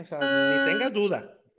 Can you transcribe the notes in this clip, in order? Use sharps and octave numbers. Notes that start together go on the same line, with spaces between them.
C#4 F#6